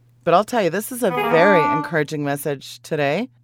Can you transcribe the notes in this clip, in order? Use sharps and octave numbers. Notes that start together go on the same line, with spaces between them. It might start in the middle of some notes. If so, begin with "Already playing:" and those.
B3
G#4
A#3
B3
D4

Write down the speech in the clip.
But I'll tell you, this is a very encouraging message today.